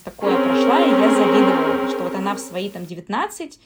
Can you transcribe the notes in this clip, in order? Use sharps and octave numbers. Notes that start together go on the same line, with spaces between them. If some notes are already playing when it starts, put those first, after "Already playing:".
C4 C#4 G#4 A#4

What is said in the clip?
такое прошла, и я завидовала, что вот она в свои там 19...